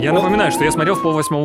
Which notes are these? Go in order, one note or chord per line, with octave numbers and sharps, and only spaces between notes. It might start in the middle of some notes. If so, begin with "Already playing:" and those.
Already playing: A#2 F3 C4 E4
G#5
A#5
E6
C#6
C6
C6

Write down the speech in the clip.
я Он- напоминаю, что я смотрел в полвосьмого